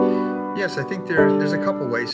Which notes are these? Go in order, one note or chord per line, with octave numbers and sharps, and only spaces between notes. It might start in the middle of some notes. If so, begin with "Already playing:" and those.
Already playing: G3 B3 D4 F#4 B4
G3 D4 A4 D5